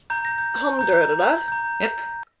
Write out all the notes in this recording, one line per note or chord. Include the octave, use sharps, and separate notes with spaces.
A#5 G6
A#6
G6
A#5 G6
A#5 G6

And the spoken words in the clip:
han døde der, Jepp.